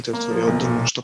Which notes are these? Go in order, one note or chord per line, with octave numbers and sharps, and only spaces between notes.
A#3
F3
B1
A#2